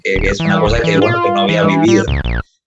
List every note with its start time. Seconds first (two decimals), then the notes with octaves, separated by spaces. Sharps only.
0.16 D#1
0.40 E3
0.67 D1
0.84 E3
1.02 F4
1.49 E3
1.88 G3
2.08 C#2
2.24 A#1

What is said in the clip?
Que, es una cosa que, bueno, que no había vivido, ¿no?